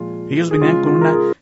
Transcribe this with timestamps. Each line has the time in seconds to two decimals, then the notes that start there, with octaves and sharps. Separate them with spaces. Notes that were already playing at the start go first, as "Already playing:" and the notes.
Already playing: A#2 F3 G#3 F4
0.51 G#4
0.60 C#3 G#3 F4
0.87 F4
1.01 A#4
1.12 G#4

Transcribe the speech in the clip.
Ellos venían con una